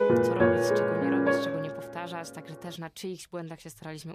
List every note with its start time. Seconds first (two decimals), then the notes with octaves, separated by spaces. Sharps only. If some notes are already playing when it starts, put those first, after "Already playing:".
Already playing: G#3 B4
0.09 A#2
0.40 A#2 C#5
0.70 G#3
1.01 C#4
1.27 C#5